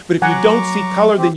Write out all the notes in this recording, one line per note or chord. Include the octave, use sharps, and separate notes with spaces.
F#3 F#5 G#5 A#5 C#6 D6
C4 G4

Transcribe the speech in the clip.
But if you don't see color, then